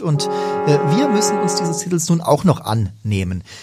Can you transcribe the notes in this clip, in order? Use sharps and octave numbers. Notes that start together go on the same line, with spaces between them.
F#3 G3 C#4 G#4